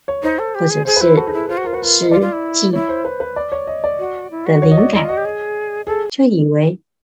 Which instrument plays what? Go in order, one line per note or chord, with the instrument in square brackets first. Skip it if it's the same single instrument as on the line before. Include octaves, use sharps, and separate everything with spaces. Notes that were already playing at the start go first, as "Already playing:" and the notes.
[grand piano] C#5
[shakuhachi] D#4 [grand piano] C5
[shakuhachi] A4
G4
G#4
[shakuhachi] G#4 [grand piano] C5
[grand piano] B4
[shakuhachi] E4 [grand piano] C5
[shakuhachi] F#4 [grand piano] A4
[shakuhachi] D#4 [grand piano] G#4
[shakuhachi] E4
[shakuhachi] F4 [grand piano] C5
[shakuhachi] F#4
[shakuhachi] F4 [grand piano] A#4
[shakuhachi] F#4 [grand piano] B4
[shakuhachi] F4 [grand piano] A#4
[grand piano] D#5
[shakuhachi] F4 [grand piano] D5
[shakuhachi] F4
E4
[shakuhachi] E4 [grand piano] C#5
[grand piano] C5
B4
B4
D5
C#5
D#5
D5
[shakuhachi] F#4
E4
F#4
[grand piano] C#5
D#5
D5
[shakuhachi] E4 [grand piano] D#5
[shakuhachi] F4
[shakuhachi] F#4 [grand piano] D#5
[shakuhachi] G4
G#4
[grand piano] G#4 [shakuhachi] A4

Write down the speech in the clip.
或者是实际的灵感，就以为，